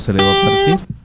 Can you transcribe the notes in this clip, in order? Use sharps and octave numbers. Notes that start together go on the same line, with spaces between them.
G4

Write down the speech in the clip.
se le va a partir,